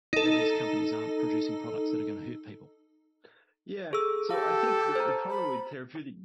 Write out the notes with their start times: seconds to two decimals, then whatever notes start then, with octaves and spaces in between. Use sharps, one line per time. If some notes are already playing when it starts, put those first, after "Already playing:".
0.13 D#4 A4
3.93 G#4 A4 E6
4.31 G4 A4 F5
4.95 C5 A#5
5.30 B5